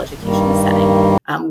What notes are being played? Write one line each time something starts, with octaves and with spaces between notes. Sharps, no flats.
G2 D#3 G3 A#3